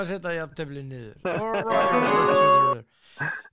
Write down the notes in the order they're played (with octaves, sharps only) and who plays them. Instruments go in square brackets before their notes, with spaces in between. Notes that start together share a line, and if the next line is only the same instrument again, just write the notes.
[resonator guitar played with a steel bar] F3 G3 F5 [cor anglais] C#5
[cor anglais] B3
[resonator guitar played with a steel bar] G#3 F#4 G#4 [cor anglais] D4
[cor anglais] C#5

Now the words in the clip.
að setja jafntefli niður Alright.